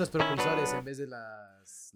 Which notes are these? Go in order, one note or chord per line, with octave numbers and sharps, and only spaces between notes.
D#3 C#4 E4
F#3 B3 D4 B4